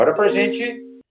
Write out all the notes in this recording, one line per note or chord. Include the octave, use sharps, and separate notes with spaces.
G4
A#4
C4
A#4